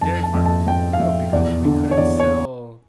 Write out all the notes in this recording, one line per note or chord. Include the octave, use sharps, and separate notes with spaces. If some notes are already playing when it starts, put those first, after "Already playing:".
F2 A5
A5
F2
A5
F2 G5
F5
F2 E5
E2 D5
D3
C#5
E2 D5
C#5